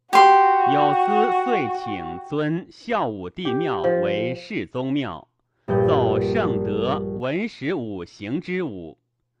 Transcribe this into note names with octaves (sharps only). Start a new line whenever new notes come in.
F#4 G4 C6
G4
F3
A#1 G2 G6